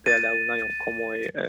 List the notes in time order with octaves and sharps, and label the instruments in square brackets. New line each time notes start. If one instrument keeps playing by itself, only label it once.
[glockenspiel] A6 D#7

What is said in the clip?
például nagyon komoly